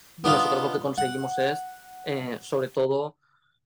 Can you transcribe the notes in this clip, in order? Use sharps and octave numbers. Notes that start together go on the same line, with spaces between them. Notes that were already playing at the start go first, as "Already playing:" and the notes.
B3 D4 D#4 F4
F#5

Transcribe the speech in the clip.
y nosotros lo que conseguimos es, eh, sobre todo,